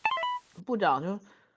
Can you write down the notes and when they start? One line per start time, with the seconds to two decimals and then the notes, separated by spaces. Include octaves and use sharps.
0.05 A5
0.11 C6
0.17 E5
0.23 B5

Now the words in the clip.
部长就